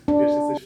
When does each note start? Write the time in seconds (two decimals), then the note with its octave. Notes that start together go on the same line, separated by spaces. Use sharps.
0.08 D4